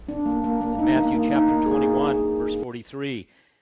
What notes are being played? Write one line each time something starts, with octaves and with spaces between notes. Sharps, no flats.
D4
A#3
A#3
A#3
D#4
A#3
A#3
D#4
A#3
G#4